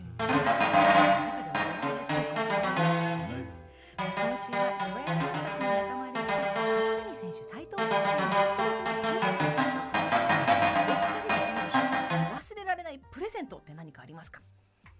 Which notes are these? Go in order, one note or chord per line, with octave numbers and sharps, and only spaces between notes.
A3
B2
C#3
A2
G2
F#2
G2
F#2
G2
C#3
D3
A3
G3
F#3
E3
F#3
G3
G3
F#3
E3
C#3
D3
G3
G3
A3
G3
G3
A3
A3
G3
G3
F#3
G3
A3
A3
A3
F#3
D3
B2
G2
A2
G2
A2
G2
F#2
F#2
G2
G2
G2
B2
G2
E3